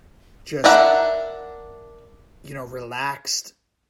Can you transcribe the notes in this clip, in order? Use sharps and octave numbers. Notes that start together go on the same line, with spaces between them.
D4 A#4 E5 F#5